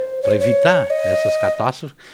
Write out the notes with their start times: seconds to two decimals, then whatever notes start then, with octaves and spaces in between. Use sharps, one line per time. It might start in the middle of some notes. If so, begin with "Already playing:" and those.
Already playing: C5
0.22 C#5
0.31 C5
0.40 C#5
0.90 D#5